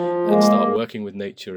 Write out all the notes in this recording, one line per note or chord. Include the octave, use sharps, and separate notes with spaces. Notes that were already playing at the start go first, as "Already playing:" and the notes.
Already playing: F3
G#3 A#3